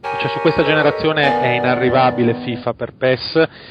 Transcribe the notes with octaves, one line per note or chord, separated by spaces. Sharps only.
G4 A#4 C#5 G#5
A4 B4 D#5
G2 D#3 B3 A#4 D5 G#5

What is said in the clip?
cioè su questa generazione è inarrivabile FIFA per PES